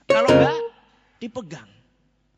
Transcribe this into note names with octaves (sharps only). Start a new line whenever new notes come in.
C#5
F2 C#3 F3 A#4